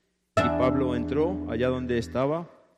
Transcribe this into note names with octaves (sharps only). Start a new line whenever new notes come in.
E2 D4 E5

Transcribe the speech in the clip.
y Pablo entró allá donde estaba.